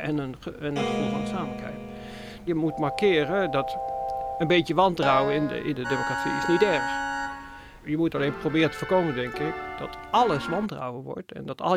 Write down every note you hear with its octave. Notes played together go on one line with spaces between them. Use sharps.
B2 G#3 A#3
A#4 C5 E5 F5 G5
G#3
C#4 A#5 F#6
F3 A3 G4
A4 C5 F#5
D4 F#4 F5
A#3 C4 C#4 F4 A#4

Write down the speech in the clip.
en een, een gevoel van gezamenlijkheid. Je moet markeren dat een beetje wantrouwen in de, in de democratie is niet erg. Je moet alleen proberen te voorkomen, denk ik, dat alles wantrouwen wordt en dat al